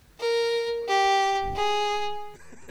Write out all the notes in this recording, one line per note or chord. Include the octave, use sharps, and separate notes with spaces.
A#4
G4
G#4